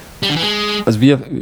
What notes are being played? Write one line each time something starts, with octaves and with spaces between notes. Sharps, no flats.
G3
D3
E3
G#3